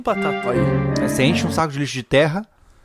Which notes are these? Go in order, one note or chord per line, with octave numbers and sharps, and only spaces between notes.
G3 G4 F5
D2 C#3 F#3 C4 G4 C5
G#3 A3 D4 E4 D#5
F#2 D3 A3 A#3 C#4